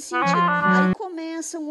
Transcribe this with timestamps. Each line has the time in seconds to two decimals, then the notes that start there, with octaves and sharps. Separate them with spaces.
0.13 B3
0.21 F3 C#4
0.35 F4
0.48 D4
0.62 F#3 D4